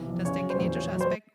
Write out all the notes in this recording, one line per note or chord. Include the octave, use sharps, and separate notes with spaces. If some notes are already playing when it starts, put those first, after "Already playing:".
Already playing: B1 C3 E3
F2
C#3 C#5
F#3
C5
E2
A#2 C#5
F#3
C5